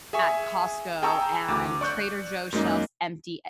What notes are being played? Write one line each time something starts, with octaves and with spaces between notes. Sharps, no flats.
G#4 E5 G#5 C#6
G#4 G5 A5 A#5 C#6 E6
D2 D6
D5 C#6 F#6 G6
F#2 G#3 A#3 D#4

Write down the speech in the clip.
at Costco and Trader Joe's shelves empty.